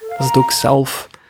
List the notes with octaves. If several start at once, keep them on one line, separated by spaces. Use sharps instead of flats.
A4
F5
A#5